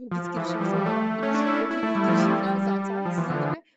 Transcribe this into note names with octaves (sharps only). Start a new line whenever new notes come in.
F3
F3
E3
F3
G3
G3
A3
C#4
D4
E4
E4
A3
G3
F3
G3
F3
E3
D3